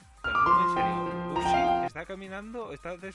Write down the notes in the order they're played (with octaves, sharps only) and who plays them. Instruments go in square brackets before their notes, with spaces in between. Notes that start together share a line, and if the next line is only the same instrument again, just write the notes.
[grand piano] F6
D6
F3 C6
F3 G5
F3
F3 A#5
G5
F5
G5